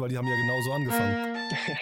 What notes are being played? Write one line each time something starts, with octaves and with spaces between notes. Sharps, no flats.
A#5
A#3
A5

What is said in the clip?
Weil die haben ja genau so angefangen.